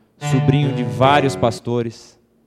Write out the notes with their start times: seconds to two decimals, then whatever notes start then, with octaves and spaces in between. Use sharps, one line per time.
0.22 D3
0.61 B2
1.02 F#2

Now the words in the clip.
sobrinho de vários pastores,